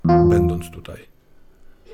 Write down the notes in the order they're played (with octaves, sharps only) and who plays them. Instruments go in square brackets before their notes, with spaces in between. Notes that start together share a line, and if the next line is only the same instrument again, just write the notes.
[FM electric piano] E2 F4